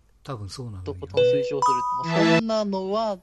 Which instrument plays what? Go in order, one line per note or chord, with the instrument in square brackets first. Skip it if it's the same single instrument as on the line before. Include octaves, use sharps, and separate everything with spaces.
[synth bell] B4
B5 D#6
[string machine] E3 E5 A5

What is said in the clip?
多分そうなんね。とことん推奨するって、もうそんなのは、